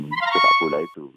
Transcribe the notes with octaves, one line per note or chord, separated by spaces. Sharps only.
B5
C6
F5
A#5
C#6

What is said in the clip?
sepak bola itu.